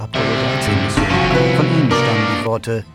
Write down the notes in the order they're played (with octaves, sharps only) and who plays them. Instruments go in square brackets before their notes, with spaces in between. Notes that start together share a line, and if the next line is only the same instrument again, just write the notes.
[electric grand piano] D2 C3 [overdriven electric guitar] G3 E4
[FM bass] G#2
[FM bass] F1 [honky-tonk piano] B1
[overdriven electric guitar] C2 C#4 [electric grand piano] F3 F#4
[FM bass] C3 [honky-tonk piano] E4 B4
[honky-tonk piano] B2 [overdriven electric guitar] A#3 D4 [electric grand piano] A#4 D6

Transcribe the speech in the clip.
Apollo 13 Mission. Von ihm stammen die Worte